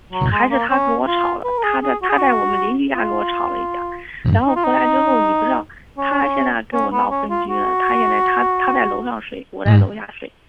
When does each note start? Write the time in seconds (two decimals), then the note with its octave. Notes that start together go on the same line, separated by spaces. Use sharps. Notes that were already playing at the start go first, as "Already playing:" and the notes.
0.13 F#3
0.32 G#3
0.51 A#3
0.70 C#4
1.07 F4
1.44 B4
1.58 A#4
1.63 G#4
1.82 G#4
2.02 F#4
2.09 G#4
2.18 F#4
2.95 F4
4.47 D#4
4.56 F4
4.64 D#4
5.98 C#4
6.73 C#4
6.92 B3
7.11 C#4
7.30 F4
7.49 F#4